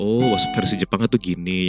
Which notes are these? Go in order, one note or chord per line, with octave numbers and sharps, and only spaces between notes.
F3 A3 C#4 F#5
F3 A#3 D#4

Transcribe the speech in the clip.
Oh versi Jepangnya tuh gini.